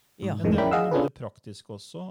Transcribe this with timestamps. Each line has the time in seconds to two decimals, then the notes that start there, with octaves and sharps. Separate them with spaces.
0.23 G#2
0.44 F2 A2 D#3 E3 G#3
0.58 C#4 E4 A#4 D5 G5 B5
0.71 G#4 D#5 F5 F#5 E6
0.91 C#4 D4 F4 G#4 A4 B4